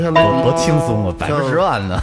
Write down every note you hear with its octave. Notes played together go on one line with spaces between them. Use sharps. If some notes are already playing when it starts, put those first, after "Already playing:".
E3 E5 B5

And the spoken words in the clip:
像雷多多轻松啊，百八十万的。